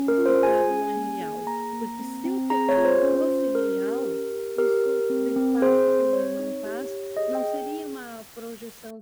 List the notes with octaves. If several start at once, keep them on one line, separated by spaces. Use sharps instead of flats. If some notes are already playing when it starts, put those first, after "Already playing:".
Already playing: C#4
A#4
F4
C5
G#4 G#5
C#4
A#3
G#4
A#3 A#5
A#3
C4
C4
G#4 A#5
C#5
F4
C5
C#4
C#4
C#4 A#4
G4
G4
G4
G4 A#4
G4
C4
C4
G#4 C5
C4
C4 C#5
D#4
G4
G4
G#4 D#5
G5
G#4